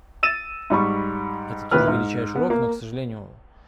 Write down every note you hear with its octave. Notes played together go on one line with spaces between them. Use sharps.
E6 A6 D#7 E7
G#2 G3 B5 C#6
A1 D#2 B4 F6
G#2
B3
A#3